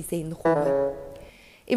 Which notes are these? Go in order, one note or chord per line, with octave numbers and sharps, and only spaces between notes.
E3
D3
C#3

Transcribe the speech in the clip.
den Sinn komme. Ich